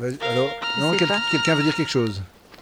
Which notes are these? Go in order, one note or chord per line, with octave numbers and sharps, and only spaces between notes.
A#4 F5
A#5 F6